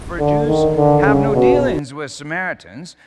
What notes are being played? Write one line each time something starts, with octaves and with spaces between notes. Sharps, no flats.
D3
D#3
D3
C#3
B2